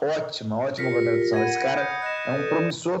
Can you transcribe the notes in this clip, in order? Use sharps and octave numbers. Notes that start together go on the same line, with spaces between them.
F4 G4 A#4 A#6 B6 C#7
F#5 B5 G#6 A#6 D#7
D#6 G6 C#7
D#5 F#6 A#6 E7
A4 B4 D5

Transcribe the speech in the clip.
ótima, ótima contratação. Esse cara é um promissor